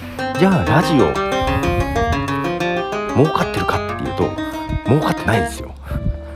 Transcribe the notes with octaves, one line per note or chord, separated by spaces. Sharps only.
C4
C4
C4
D#3
C4
G3
G3
C4
C#3
F3
C#4
A#3
C#3
C#3
F3
F3
G4
G#3
C#4
G4
G#3
G4
G#3
A#2
C4
D#4
D#4
D#4
D#4
D#4
D#4
F3
A#3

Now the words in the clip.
じゃあラジオ儲かってるかっていうと儲かってないんですよ。